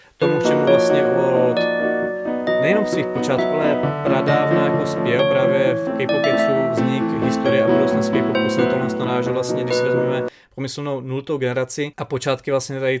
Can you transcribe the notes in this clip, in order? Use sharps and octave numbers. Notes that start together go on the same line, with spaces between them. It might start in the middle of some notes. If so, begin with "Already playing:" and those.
F3 B4
A#3 D#4 F#4
F3 C#5
A#3 D#4 F#4
F3
A#3 D#4 F#4
F3 D5
A#3 D#4 F#4
F#3
B3 D#4
F#3 D#5
B3 D#4
F#3
B3 D#4
F#3 E5
B3 D#4
D3
F3 A3 C#4
D3 D#5
F3 A3 C#4
D3
F3 A3 C#4
D3 C#5
F3 A3 C#4
E3
A3 C4
E3 D5
E5
A3 C4
E5
E3
A3 C4
E3
A3 C4
A2 C#5
F#3 B3 E4
A2
F#3 B3 E4
A2 C5
F#3 B3 E4 B4
A2
F#3 B3 E4
B2
F#3 A#3 D#4
B2 B4
F#3 A#3 D#4